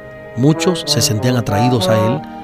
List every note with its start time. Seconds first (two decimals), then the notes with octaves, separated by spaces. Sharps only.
0.54 E3
0.85 D3
1.17 C3
1.47 D3
1.79 F#3